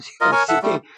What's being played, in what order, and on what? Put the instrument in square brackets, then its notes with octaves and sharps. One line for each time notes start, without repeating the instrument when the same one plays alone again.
[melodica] F4 A#4 D#5
A#4 C#5 G#5
A4 E5 F#5
G3 A3